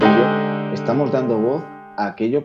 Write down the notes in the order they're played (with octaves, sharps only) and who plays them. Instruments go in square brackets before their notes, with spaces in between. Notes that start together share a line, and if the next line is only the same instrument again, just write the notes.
[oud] D3 C#4 [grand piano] G#3 D#4 G4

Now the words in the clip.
de ello, estamos dando voz a aquello